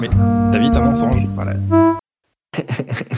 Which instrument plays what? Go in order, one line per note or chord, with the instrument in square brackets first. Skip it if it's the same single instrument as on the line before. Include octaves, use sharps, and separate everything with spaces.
[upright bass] A#1 G2 [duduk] A#3
[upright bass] D#2
G2
[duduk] E4